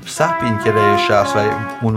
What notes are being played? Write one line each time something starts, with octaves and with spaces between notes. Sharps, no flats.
E4
F4
C#4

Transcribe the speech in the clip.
sapiņķerējušās vai un